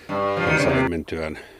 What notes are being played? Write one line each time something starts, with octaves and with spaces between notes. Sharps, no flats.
G2
F3
D#3
C#3
C3